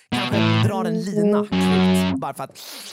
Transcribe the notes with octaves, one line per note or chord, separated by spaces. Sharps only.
B2
A2 E3
A3
G#3
F#2 F#3